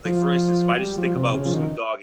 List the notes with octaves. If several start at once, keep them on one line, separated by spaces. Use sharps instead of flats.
F3
G3
F3
C3
C#3
F3
D#3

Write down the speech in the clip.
like for instance, if I just think about Snoop Dogg